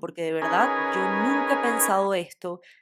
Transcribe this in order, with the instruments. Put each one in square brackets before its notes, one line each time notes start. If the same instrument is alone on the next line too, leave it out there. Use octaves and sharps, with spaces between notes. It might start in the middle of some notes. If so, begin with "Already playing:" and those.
[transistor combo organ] C#4 D#4 G#4 A#4 B4 G#5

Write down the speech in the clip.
Porque de verdad yo nunca he pensado esto,